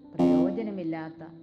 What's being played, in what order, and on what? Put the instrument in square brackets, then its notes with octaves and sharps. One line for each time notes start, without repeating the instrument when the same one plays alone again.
[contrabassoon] F2